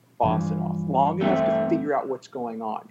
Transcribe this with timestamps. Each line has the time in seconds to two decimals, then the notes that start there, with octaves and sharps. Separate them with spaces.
0.23 G2 E3 F3
1.21 A3 C4 E5